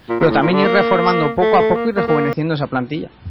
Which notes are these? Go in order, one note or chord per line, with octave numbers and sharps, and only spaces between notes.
A#2
A#2
A2
A#2
D3
A#3
A3
A3
A#3
A#3
A#3